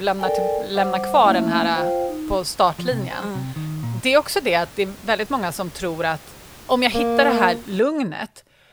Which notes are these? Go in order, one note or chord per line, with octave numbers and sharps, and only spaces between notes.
A4 A#4 D5 G5 G#5
G3 C5 F#5 D6
A3 A#3 C#4 E4 E5
F4 C5 F5 G5
D#4
F3
C3
C5
C3
D#3
A#2
A#3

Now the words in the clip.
lämnar, till, lämnar kvar den här äh, på startlinjen. Mm. Det är också det att det är väldigt många som tror att om jag hittar det här lugnet,